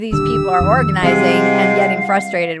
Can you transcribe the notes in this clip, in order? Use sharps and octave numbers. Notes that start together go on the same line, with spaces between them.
D#1 D3 G4 E6
F2 D#3
C3 E3 G3 G#3 C4 F5 F#5